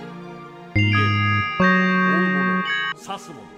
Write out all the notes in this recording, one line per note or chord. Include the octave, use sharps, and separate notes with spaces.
G#2 C7 F7
D#6 G#6 D7
F#3 C#6 G6 A#6
G#6 C#7 F#7